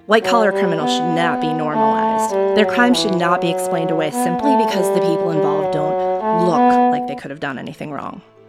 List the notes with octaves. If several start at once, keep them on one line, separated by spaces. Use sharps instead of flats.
F#3
G3
B3
A3
G3
F#3
E3
F#3
B3
A3
G3
G3
F#3
A3
B3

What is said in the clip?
White collar criminals should not be normalized. Their crimes should not be explained away simply because the people involved don't look like they could have done anything wrong.